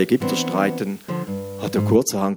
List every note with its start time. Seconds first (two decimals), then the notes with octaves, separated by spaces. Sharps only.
0.20 E3 B3 C4 D4
1.08 D3 F3
1.27 G2
1.76 G#2